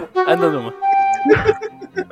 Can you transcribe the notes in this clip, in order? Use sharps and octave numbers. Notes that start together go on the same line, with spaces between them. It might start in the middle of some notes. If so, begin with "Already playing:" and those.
F#4
G4
G5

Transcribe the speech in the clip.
Ya, anda nomás.